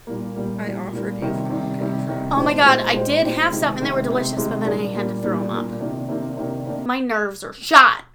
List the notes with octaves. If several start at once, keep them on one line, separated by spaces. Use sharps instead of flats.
A#2 G3 A#3
A#2 G3 A#3
A#2 G3 A#3
A#2 G3 A#3
C3 D#3 G3
C3 D#3 G3
C3 D#3 G3
C3 D#3 G3
A#2 G#3 D#4 G4 C5
A#2 G#3 D#4 G4 C5
A#2 G#3 D#4 G4 C5
A#2 G#3 D#4 G4 C5
C3 D#3 G#3
C3 D#3 G#3
C3 D#3 G#3
C3 D#3 G#3
A#2 G3 A#3 D4
A#2 G3 A#3 D4
A#2 G3 A#3 D4
A#2 G3 A#3 D4
C3 D#3 A#3 D4
C3 D#3 A#3 D4
C3 D#3 A#3 D4
C3 D#3 A#3 D4